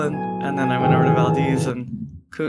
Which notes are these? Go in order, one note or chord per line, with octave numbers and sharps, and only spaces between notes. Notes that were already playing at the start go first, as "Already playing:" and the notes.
Already playing: B1 A2 F#3
G#5
G#5
A1 G#2 D#3 G5
G#5
A5
A5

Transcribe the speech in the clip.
And and then I went over to Valdez, and